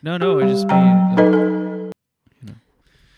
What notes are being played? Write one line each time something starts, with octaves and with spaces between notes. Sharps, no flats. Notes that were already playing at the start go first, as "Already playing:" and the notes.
G4
G3
F#3 G5 A#5
D#4 A4 B4 D#5
A4